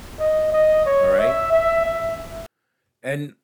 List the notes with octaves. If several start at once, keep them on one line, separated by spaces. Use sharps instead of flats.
D#5
D#5
C#5
E5
E5
E5